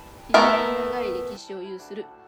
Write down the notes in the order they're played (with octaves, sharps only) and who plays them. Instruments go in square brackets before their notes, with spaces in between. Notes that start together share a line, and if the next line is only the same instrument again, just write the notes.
[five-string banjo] A3 B3 A#4 E5